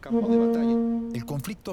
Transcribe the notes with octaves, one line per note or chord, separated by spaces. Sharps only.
A#3
G#3
A#3